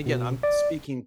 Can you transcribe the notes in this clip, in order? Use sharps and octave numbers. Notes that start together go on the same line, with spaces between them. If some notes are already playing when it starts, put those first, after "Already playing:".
B2
D5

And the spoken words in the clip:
again, I'm speaking